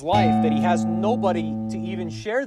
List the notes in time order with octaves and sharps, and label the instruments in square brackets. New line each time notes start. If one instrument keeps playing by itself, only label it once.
[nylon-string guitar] A2 F#5